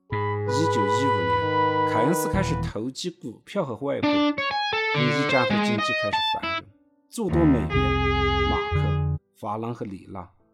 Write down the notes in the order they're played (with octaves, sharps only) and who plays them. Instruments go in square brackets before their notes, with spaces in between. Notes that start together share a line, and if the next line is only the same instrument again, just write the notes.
[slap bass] G#2 [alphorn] G#4 [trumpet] B5
[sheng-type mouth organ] B4 [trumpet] B5
[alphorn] D#3
[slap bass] D#1 E3 [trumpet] B4
[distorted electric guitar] D4
C#5
G#5
A4
D3
C5
G#3
D#5
A5
E4
[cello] D#2
[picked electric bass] F1 C2 C4 [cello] G#4
[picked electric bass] F2 D3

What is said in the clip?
一九一五年，凯恩斯开始投机股票和外汇，因一战后经济开始繁荣，做多美元、马克、法郎和里拉，